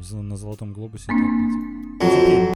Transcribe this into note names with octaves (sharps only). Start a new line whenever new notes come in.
A#3 C4 D4
F2 F#3